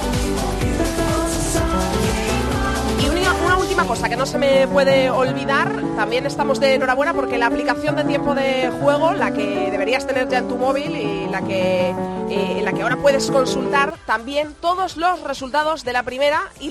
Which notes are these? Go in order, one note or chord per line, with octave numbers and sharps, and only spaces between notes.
B3
G3
F#4
B3
E4
E4
E4
D3
E4
F#3
A3
A3
B2
C#4
A3
A3
D4
G4
G4
G4
F#3
D3
D3
B3
F#3
F#3
C#3
C#4
C#3
A3
C#3
E3
C#4
D3
A3
A3
C#4
C#4
G4
C#4
D4
D4
C#3
E3
B3
B3
E4
C#3
D4
B3
D4
F#4
C#4
C#4
C#4
G3
D4
D4
E3
E3
F#3
A2
F#3
F#3
F#3
A3
F#3
A3
E3
E3
A3
E3
G3
G3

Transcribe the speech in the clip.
Y una, una, última cosa que no se me puede olvidar, también estamos de enhorabuena porque la aplicación de tiempo de juego, la que deberías tener ya en tu móvil y la que eh, en la que ahora puedes consultar también todos los resultados de la primera y